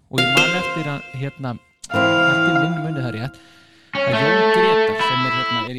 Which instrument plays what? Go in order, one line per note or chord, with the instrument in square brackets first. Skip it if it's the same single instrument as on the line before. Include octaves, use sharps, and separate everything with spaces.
[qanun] F5
C5
[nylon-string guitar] E3 C4 E4 [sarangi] F5
[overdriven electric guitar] C#4
A3
E4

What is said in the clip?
Og ég man eftir að hérna, held ég minn munni þar rétt að Jón Gretar sem er hérna er